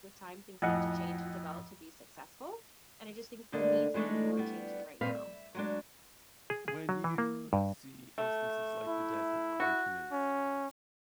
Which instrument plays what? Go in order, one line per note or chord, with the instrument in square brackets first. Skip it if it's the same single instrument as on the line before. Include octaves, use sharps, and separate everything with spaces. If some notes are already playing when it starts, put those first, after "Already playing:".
[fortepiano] F2 A2 D#5 F#5 G#5
[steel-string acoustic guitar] D2 G2 D3 A#3 D4 D#5
E3 G#3 A3 D4 D#4
G3 B3
G2 A#2 A#3 C4 B4 F5
E5
F#3 G#3 D4
[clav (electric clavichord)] G#4
G#4
F#3
E3
A#3
G2
[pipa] A3
[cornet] E4
[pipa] F#4
[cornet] C#4